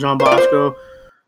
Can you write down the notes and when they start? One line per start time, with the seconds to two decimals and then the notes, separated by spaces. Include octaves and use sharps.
0.20 C5
0.26 D5
0.32 F4
0.38 C5